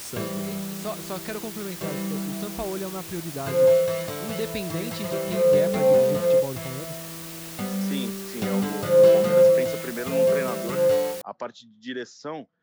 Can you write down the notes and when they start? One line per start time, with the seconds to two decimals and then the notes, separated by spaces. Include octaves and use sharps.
0.16 E3 G3
1.81 E3 G3
3.46 D3 F3
3.67 E3
3.88 E3
4.08 D3
4.29 E3
4.70 E3
4.91 E3
5.04 F3
5.12 E3 G3
5.32 F3 A3
5.53 G3 B3
5.73 A3 C4
5.94 G3 B3
6.14 F3 A3
6.56 E3
7.59 G3 B3
8.42 G3 B3
8.62 D3
8.83 D3 F3
9.03 E3 G3
9.24 D3 F3
9.45 E3
9.65 E3
10.06 F3 A3
10.27 E3 G3
10.48 E3 G3
10.69 D3 F3
10.89 D3